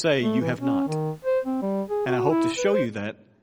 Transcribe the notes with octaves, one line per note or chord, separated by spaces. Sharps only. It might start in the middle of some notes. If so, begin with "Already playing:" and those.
A3
E3
C#4
D#3
C5
C4
G3
G#4
F#4
E4
B4
C5